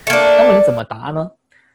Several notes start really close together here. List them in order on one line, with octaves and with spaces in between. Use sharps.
A3 A#3 D4